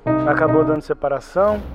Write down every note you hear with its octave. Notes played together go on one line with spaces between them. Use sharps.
C2 D#4
C2 D#4